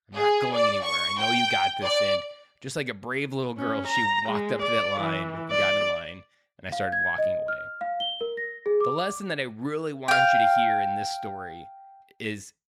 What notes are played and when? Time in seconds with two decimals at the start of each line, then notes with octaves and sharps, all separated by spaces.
0.16 G#4
0.54 D5
0.85 C#6
1.20 G5
1.83 D5
3.58 C#4
3.87 A#5
4.29 G#3
4.62 D5
5.01 E3
5.51 D5
6.72 F5
6.92 G#6
7.18 D#5
7.48 F6
7.81 F5
8.00 G7
8.21 A#4
8.37 A#6
8.66 G#4
8.80 D6
10.08 F5 G5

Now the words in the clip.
I'm not going anywhere. I know you got this. And just like a brave little girl, she walked up to that line and got in line, and I started walking away. The lesson that I really want you to hear in this story is